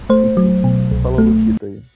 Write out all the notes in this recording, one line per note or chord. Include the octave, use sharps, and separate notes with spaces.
A3 C5
F#3
B2
C2
A3